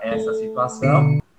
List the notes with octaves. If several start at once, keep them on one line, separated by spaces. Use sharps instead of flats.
A3
B2 D3 C#7